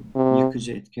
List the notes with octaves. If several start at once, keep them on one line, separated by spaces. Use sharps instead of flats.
C3